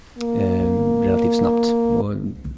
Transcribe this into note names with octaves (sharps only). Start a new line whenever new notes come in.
A#3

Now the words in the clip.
eh, relativt snabbt. Och